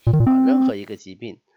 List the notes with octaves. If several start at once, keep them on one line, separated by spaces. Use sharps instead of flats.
A#2
D#3
A#2
C4